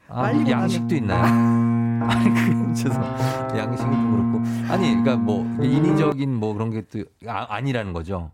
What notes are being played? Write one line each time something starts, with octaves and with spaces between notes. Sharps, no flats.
A#2
A#2
A#2
C3
C3
A#2
A#2
D3
D#3
G3